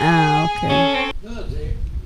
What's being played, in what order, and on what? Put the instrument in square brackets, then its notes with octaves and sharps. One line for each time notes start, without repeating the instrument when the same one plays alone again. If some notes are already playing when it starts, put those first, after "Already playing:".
Already playing: [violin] G#4
[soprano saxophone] C#4 [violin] A4
[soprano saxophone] C4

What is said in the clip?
אה, אוקיי. לא, זה